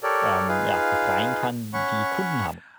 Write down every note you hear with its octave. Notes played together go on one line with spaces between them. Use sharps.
G4 A4 A#4 C#5 D5
D#4 F4 G#4 B4 F5
C#4 C#5 F#5 B5 C#6